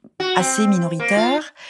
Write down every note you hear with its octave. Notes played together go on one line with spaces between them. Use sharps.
F#4
C4
A#3
F4